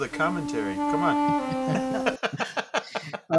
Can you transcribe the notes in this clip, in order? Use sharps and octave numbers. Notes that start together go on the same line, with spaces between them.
D4
D4
C4